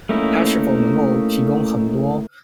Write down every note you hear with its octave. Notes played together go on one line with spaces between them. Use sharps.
A3 A#3 C#4 D#4 E4